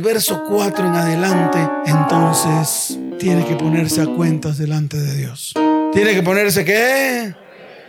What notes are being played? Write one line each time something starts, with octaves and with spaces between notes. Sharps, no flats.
D#4
G#4 D#5
C#4 D4 F#4
C4 C#4
C3 E3 A3 A#3
C2
F3
D3
A#2
D#2
D#3
B2
B1
D#4 A#4